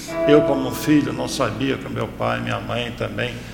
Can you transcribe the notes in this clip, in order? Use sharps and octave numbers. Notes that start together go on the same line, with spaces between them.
E3 G#3 E4